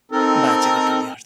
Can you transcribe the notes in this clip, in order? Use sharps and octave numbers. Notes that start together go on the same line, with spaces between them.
C4 D#4 A4 A#4